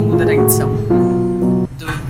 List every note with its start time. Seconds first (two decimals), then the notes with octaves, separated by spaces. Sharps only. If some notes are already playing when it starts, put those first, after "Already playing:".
Already playing: A2 G#3
0.12 F4
0.26 G#4
0.38 A2 G#3 F#4
0.90 B2 F#3 F4
1.42 B2 F#3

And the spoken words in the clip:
muda na edição. Do,